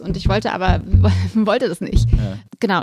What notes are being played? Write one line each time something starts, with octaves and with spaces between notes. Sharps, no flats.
D#3
B2
F#2
F#2
A#2
B2